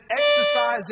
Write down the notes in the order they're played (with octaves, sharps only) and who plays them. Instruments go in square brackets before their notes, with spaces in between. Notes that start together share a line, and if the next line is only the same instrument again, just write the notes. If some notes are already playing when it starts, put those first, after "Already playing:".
[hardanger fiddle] D5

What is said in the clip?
exercised